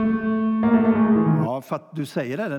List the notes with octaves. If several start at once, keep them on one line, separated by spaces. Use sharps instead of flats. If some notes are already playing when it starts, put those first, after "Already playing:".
Already playing: A3
A#3
A3
A3
G#3
E3
D#3